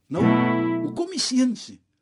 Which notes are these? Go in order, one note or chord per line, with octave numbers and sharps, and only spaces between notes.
B2 F#3 A3 E4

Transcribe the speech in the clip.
Nou, hoekom die seuns nie?